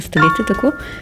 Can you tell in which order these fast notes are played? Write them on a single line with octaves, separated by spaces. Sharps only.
A6 F6 C#6